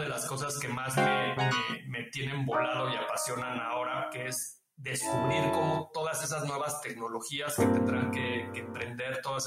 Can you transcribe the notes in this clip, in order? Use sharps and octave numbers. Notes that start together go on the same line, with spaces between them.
G#3 F#4 C5 F5 G5
C3 G#3 F#5 G#5 A#5
B5 C#6 D#6 F6 F#6
D#4 D5 F#5
F#2 C#4 E4 A5
G2 A#2 A#3 C4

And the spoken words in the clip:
de las cosas que más me, me, tienen volado y apasionan ahora, que es descubrir cómo todas esas nuevas tecnologías que tendrán que, que, emprender, todos